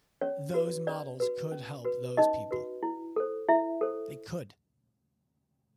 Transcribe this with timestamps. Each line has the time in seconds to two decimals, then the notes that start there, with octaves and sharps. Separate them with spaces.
0.21 C#4 C#5
0.54 F#4 B4
0.87 C#4 D5
1.20 F#4 B4
1.52 C#4
1.85 F#4 B4
2.17 C#4 D#4 D#5
2.51 F#4 B4
2.83 E4
3.16 A4 C5
3.49 E4 E5
3.81 A4 C5